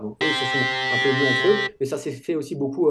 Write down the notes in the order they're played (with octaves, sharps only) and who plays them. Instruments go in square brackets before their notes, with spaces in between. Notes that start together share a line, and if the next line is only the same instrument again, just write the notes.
[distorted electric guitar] G4 C5